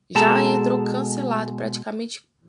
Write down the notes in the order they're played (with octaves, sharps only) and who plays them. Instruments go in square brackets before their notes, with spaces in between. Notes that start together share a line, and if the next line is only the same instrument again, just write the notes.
[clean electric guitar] B2 G#3 G#4 A4 A5 A#5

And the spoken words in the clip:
Já entrou cancelado, praticamente